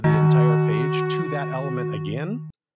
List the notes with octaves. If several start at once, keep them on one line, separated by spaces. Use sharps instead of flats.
D#3 F#4